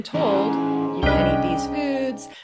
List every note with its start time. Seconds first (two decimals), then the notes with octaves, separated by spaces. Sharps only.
0.14 G#2 E3 C#4
1.03 C2 C#4 D4 B4 D#5 G5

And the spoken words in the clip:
told you can't eat these foods,